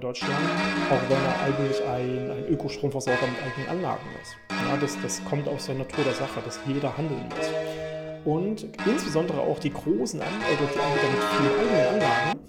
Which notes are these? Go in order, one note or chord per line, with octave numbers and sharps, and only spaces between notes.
F#2
E2
F#2
E2
F#2
E2
F#2
G#2
A2
F#2
G#2
C#3
D#3
F#2
G#2
A2
C#3
C#3
A2
F#2
G#2
F#2
G#2
B2
A2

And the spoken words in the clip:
Deutschland, auch wenn er eigentlich ein, ein Ökostromversorger mit eigenen Anlagen ist. Ja, das, das kommt aus der Natur der Sache, dass jeder handeln muss. Und insbesondere auch die großen An oder die Anbieter mit vielen eigenen Anlagen,